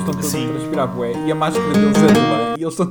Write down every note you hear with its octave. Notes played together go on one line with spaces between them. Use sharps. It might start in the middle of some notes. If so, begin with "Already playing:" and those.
Already playing: F#2
D#3
F#2
D#3
F#2 A#3
G#3
D#3 G#3
G#3
A#3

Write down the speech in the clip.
estão todos a transpirar bué e a máscara deles é de lã e eles estão